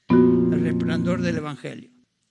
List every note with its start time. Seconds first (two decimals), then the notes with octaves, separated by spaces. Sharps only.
0.10 F2 A#2 F3 B3 F#4